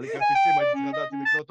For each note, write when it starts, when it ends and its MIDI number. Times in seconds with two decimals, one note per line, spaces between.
0.21 0.31 80
0.35 0.59 79
0.59 0.73 74
0.74 0.92 61
0.93 1.06 75
1.12 1.21 61
1.25 1.36 81